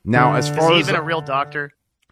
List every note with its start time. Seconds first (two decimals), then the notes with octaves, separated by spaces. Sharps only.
0.16 D3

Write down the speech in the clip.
Now, as Is far he as even a real doctor?